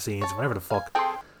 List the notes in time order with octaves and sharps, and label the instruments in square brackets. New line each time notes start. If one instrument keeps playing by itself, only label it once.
[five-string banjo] C#5 A5
F5 G#5
[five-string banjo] C4 G#4 A4 [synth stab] G5 C6